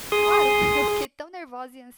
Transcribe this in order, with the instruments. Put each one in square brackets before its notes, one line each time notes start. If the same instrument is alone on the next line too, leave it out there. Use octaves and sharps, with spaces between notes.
[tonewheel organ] G#4 C6 D#6